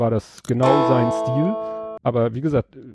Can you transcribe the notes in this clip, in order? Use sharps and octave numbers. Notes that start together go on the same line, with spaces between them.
E3 A3